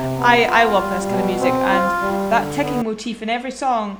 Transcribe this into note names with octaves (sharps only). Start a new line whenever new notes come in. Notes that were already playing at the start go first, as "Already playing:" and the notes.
Already playing: C3
B3
F4
G3
B2
C4
F4
G3
D3
B3